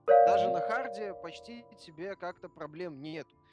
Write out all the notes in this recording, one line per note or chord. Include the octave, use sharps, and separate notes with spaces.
A#4 C#5 D5 F5